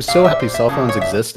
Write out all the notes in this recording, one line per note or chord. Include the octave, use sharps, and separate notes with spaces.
A#2 G3 A#3 F5
E5
C5
E5
C#3 F3 A#3
C#5
E5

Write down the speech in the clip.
so happy cell phones exist